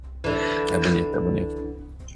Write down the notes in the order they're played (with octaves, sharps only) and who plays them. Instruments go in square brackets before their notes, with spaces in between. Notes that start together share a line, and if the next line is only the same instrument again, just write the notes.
[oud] D3 E3